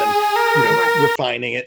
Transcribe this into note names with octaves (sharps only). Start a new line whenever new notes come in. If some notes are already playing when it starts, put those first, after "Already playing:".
Already playing: G#4
A#4